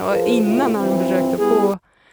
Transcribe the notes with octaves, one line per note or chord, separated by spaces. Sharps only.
F3 F4 G#4 A#4 B4
A2 C3 G#3 F4
G2 E3 F3 C4
G3 B3 E4 G#4